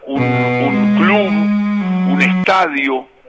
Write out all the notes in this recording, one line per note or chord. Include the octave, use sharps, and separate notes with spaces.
B2
G#3
G#3
F#3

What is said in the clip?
un, un club, un estadio,